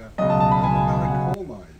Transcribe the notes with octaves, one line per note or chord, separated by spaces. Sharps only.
C#2 B2 F#3 D#5
A5
A5
B5
C#2 B2 F#3 G#5
G#5
C#2 B2 F#3 F#5